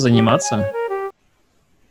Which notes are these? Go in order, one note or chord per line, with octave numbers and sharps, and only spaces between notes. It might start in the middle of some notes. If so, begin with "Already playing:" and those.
G4
C#5
G#5
C#5
A#4
G4